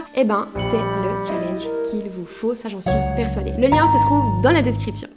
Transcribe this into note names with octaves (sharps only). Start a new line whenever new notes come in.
A#1 G3 C#7 F#7
E4 D#5
A#4
C#2 F#3 C#5 F#5
G#1 D#3 A#5